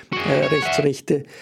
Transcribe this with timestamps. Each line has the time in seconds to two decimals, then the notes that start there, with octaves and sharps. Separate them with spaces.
0.13 F#4 G#4
0.43 C#5
0.62 E5 F#5